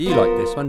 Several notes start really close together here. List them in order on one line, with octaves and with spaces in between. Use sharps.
B3 C5 F4 A#4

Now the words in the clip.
You liked this one,